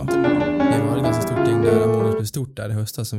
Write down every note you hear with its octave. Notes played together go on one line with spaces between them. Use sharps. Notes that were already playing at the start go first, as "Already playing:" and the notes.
C#3 F4
E2 D4
E2 D4
G3 C#4
C#3 D4
E2
E2 E4
G3
C#3 F4
E2
A#3
A#2 A3
A#2
G3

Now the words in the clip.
inte med dem. Vi var ett ganska stort gäng när Among us blev stort där i höstas som